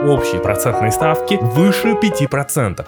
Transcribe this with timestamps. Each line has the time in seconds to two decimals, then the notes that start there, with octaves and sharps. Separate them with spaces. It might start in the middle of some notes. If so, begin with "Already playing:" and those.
Already playing: D4 F4
0.17 A#4
0.45 D#5
0.73 F#4
1.00 B4
1.29 F#4
1.56 B4
1.83 G#4
2.12 C5